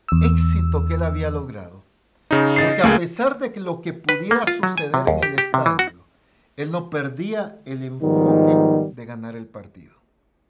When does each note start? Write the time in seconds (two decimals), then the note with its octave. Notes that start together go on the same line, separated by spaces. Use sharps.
0.08 E2 E6
2.31 C#3 D#4
2.56 D#5 A6 C7
2.83 C#2 A3 A#3 G#4
4.09 B4
4.31 A#3
4.47 F4
4.63 F#3
4.78 G#5
4.94 C3
5.07 D#2
5.23 G4
5.38 G4
5.54 C3
5.66 E3
5.79 F#4
8.02 G#2 D#3 F3 G3 B3 D#4